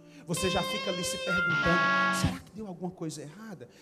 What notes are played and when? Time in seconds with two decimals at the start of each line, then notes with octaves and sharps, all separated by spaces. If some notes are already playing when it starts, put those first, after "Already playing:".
0.37 C5
1.28 F5
1.50 D2 D3
1.63 F#2 C#4 E4